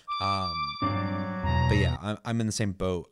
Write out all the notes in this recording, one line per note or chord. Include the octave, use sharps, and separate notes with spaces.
D6
G2 F#3 C4 D4
E2 B2 A#5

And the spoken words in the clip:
Um, but yeah, I'm, I'm in the same boat.